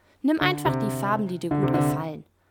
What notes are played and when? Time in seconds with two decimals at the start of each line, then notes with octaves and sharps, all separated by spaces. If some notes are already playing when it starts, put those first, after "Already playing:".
0.41 D3
0.65 C3
1.51 D3
1.63 C3
1.74 D3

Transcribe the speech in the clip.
Nimm einfach die Farben, die dir gut gefallen.